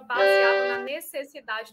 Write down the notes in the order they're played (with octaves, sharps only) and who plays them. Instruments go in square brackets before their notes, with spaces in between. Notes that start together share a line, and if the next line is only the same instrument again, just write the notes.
[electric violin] G4 [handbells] C5 D5